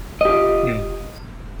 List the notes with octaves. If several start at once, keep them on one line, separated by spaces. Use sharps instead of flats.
F4 G4 D#5